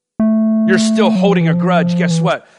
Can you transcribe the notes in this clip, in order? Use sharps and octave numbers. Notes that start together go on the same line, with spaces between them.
A3
F#3
F3
E3
F3
E3